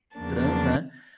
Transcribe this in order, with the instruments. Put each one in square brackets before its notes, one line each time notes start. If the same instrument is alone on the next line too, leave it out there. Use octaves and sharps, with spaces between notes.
[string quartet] E2 C#3 F3 A#3 D4 A5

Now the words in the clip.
trans, né?